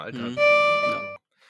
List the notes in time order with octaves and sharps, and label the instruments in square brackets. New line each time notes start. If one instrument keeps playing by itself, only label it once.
[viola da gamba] D5